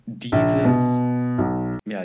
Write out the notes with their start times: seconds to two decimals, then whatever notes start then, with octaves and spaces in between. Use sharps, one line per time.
0.32 A#1
0.65 B2
1.38 B1